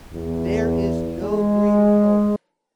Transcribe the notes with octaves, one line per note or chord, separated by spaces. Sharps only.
E2
G#3